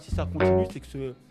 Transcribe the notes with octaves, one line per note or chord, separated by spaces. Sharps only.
F2
F#2